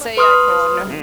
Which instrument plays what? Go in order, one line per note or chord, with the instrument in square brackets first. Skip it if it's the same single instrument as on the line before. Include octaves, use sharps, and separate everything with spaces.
[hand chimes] B4 C6 D#6 F6